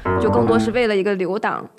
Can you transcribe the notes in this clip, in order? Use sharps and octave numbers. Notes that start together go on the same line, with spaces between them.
F#2
E2
G2
A#2
A2